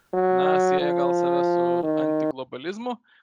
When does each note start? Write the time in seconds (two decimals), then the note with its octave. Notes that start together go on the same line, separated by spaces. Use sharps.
0.14 F#3
0.81 F3
1.83 D#3